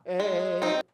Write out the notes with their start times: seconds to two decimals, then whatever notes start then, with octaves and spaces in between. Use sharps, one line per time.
0.20 G#3
0.62 C4 D#4